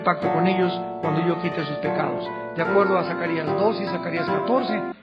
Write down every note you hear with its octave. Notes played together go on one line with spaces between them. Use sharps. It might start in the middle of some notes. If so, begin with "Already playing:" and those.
Already playing: A3 D5
A#2 F#3 A3 D#5
E5
A#2 F#3 A3 D#5
E5
D#5
D5
D#5
D5
A#2 F#3 A3 C5
B4
A4
A#2 G3 C4 A#4
A#4
A4
F4
E4
A#2 G3 C4 D#4
E4
F4
A#2 G3 C4 E4
F#4
F4